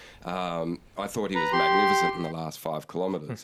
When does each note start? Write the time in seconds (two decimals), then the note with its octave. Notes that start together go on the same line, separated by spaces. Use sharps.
1.35 B4 A#5
1.52 G4 C6